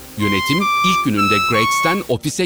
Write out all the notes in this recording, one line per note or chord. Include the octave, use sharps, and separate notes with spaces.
C6
D6
E6
C#6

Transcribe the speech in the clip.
Yönetim ilk gününde Gregs'ten ofise